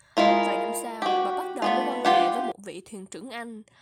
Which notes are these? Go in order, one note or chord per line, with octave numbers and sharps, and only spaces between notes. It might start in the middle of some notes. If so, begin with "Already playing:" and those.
G#3 E4 F4 A#4
F#4 G4
A3 B3 F4
F4 G4 F#5